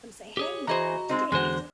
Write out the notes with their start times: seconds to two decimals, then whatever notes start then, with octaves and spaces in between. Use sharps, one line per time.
0.37 G4 G#4 C#5
0.67 E3 F#4 G#4 C5 D#5 A#5
1.09 G#3 C4 D#4
1.32 E2 D3 G#3 F#4 C5